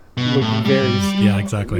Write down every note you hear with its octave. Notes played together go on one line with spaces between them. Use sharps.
B2
A2
G3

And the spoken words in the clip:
look very s- yeah, exactly.